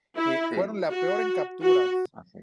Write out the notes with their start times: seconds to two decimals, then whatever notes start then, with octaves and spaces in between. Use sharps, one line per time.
0.16 E4
0.89 F#4
1.61 F#4